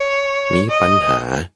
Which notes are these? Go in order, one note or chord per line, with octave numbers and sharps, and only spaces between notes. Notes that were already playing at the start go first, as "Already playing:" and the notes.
Already playing: C#5
D#5